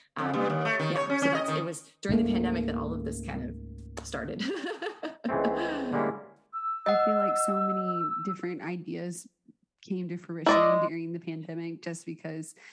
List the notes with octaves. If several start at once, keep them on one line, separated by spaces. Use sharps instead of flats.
F2
G2
D#2
A3
D#3
C#5
C#4
C#4
D#5
D#3
C#2 G#2 A3 A#3
C#2 E3 G#3 A3 C4
D3 G3 G#3 A#3 C#4 E4
E6
D#5 F#5
G#3 E4 D5 D#5